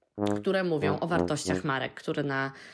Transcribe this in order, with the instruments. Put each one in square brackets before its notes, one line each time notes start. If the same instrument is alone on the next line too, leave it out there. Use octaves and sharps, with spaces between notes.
[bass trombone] G#2
G2
F2
F#2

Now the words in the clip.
które mówią o wartościach marek, które na,